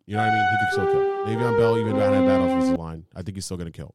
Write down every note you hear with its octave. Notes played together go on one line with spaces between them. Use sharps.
F#5
G4
A#4
C4